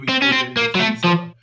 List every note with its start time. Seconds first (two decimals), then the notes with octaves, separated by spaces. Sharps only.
0.09 C4
0.22 C#4
0.32 C4
0.57 A#3
0.75 F#3
0.79 A3
1.04 F3